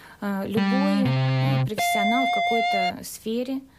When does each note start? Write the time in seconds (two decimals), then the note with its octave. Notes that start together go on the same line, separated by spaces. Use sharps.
0.57 G3
1.05 C3
1.79 F5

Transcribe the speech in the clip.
Э, любой э, профессионал в какой-то сфере,